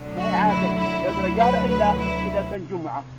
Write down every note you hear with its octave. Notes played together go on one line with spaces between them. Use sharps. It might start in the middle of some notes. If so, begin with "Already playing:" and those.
Already playing: D2 D3 F#3
F#4
E4
E4
D2 D3 F#3 E4
B4
B4
E4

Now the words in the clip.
ما هي عادة يقرأ جهرا إلا إذا كان جمعة.